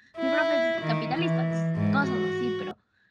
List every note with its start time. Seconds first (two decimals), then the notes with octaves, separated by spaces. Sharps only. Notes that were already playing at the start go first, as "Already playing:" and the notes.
0.18 E4
0.82 D#3
1.15 E3
1.75 G#2
2.06 F#4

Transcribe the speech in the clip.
Mi profe es capitalista, entonces, cosas así, pero